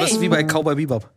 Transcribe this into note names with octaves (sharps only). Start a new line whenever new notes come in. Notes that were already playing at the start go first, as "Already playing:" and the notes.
A3
D#3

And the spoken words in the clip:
das ist wie bei Cowboy Bebop.